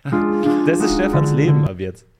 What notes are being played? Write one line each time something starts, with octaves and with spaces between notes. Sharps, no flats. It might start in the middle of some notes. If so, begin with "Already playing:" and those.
G#3 D4 F4
G#3 D4 F4
G#3 D#4 F#4
D3
D3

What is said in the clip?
das ist Stefans Leben ab jetzt.